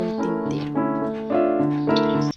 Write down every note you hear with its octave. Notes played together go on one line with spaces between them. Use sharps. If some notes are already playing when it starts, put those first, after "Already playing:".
Already playing: A3
C#4 E4 A#4
D3
A3 C#4 E4
A3
D4 F4 C#5 E5
D3
A3 E4 A#4 E5
D3